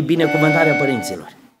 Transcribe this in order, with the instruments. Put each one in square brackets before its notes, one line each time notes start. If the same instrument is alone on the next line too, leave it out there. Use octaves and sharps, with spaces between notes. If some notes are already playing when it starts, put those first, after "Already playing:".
[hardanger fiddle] D4 F#5